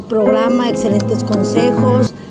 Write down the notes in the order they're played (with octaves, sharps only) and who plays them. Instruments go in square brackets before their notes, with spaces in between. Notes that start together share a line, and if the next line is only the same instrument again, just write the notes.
[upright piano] B4
B3 C4 C5
G#3
E3
A2
B3
G#3
E3
A2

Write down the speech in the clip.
programa, excelentes consejos